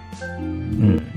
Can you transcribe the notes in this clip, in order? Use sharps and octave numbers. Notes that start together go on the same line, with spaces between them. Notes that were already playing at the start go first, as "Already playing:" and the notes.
F2 F3 C5 G5 G6
F2 C4 D#4
B2
F3 A3 D#4 E4
G#3 A#3 D#4 E4 A4 A#4